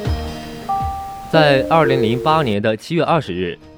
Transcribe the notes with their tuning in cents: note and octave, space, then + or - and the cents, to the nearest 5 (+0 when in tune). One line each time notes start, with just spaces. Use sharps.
G5 +0 D6 +0
D4 +0 C5 +10 D#5 -30
F4 +5 A#4 -45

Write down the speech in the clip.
在二零零八年的七月二十日，